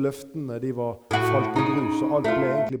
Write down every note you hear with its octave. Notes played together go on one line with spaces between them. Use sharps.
A2 F#4
C#3 D#4
A3 F4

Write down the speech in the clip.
løftene de var falt i grus, og alt ble egentlig